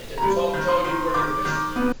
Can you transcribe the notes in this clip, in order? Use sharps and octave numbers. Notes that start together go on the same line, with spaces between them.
A#5
G3 B5
D#3
C6
D#3
D#3 D6
D#3
B3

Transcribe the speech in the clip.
It can talk, tell you where you're missing it.